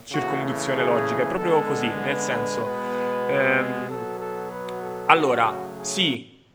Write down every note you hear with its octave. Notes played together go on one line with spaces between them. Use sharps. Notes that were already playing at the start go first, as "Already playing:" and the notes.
C#3 E3 A3 F#4
G#4
D3 G#3 B3 A4
B4
B2 G#3 B3
B2 F#3 B3 A4
A4
B4
A4
C#3 F#3 A3 F#4
G#4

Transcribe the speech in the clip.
circonduzione logica, è proprio così, nel senso... Ehm, allora, sì,